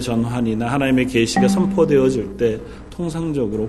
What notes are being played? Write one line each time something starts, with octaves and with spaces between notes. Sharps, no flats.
G3